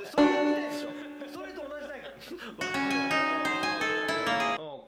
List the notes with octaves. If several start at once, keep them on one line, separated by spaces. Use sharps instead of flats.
D4 F#4
F#4
C#4
G#5
D#4
C5
G#5
A4
E4
A#3
G#4